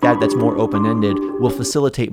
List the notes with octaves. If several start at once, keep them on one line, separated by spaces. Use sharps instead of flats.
D4 B5 C#6
G4
D4
D4
D4 C6 D6
D4
G4
G4
C#4